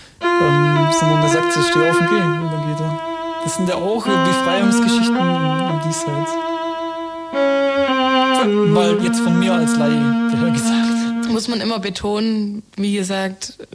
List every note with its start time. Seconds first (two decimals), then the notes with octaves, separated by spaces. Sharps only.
0.22 F4
0.76 E4
1.31 F4
2.41 E4
4.06 C4
4.60 A#3
5.15 C4
5.69 E4
7.34 C#4
7.89 C4
8.44 G#3
8.98 A#3
10.63 A#3